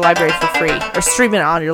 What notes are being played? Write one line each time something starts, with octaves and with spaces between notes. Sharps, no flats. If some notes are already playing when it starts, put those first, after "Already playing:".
F3 F4
G3 G4
F3 F4
E3 E4
D3 D4
C3 C4
A3
G3
E3